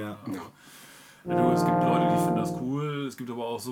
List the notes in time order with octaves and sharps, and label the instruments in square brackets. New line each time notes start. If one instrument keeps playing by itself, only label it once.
[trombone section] A#1 D#3 F3